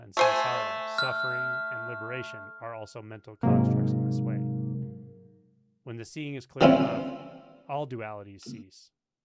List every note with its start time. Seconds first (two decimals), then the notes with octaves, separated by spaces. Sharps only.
0.17 A3 C5 G#5
0.98 F6
3.43 G#2 C3 F#3 G#3 A#3
6.61 E3 G3 C4 C#4 E4 F4